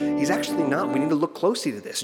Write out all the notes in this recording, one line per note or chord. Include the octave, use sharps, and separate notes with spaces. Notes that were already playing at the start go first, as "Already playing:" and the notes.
Already playing: D2 D3 F#3 B3 D4
B2 G3 A#3 C#4 D4
D4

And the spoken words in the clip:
He's actually not. We need to look closely to this.